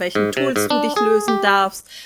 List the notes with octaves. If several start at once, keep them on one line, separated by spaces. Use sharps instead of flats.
G#2
C3
G#2
D4
G#4
G4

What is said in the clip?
welchen Tools du dich lösen darfst,